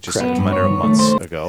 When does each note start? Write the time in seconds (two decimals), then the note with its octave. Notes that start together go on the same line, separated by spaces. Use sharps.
0.21 B3
0.39 G2
0.52 C#5
0.70 D#3
0.83 A3
0.99 C5